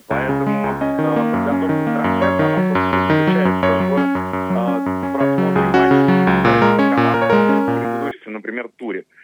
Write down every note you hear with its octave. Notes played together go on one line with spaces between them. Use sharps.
C#2
C#3
G#3
C#2
C#4 D#5
D#3
A#3
F#2
C#4
D#3
A#3
F#2
F#2 C#5
D#3
F#3
F#2
F#2
D#3
F#3
F#2
F#2 C#5
F#3
C#4
F#2
F#2
F#3
C#4
F#2
C#4
C#3 C#5
F#3
C#2 G#4
C#4 F#4
C#3
F#3 F#4
C#2
A#2
G#3 A#4
C#4 C#5
A#2
A#2 A#4
C#5
G#3 A#4
C#4
A#2
A#2